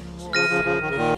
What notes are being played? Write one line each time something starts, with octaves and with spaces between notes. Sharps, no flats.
C#3 F3 F6 A#6 D#7
C#3 F3
C#3 F3
D#3
C#3
A#2 D#3